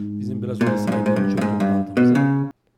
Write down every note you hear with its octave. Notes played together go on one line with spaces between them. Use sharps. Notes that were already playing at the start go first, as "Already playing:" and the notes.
Already playing: G#2
A#2
G#2
G2
G#2
G#2
G2
G2
G#2
G2
B2
C#3